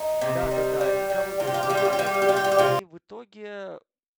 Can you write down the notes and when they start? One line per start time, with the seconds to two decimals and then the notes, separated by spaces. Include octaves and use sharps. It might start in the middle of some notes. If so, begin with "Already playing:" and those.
Already playing: D#4
0.21 C3
0.51 G3
0.81 G3
1.10 G3
1.40 C3 F4
1.47 G4
1.54 F4
1.63 G4
1.70 G3 F4
1.77 G4
1.85 F4
1.93 G4
1.99 G3 F4
2.06 G4
2.14 F4
2.22 G4
2.29 G3 F4
2.37 G4
2.44 F4
2.52 G4
2.58 C3 F4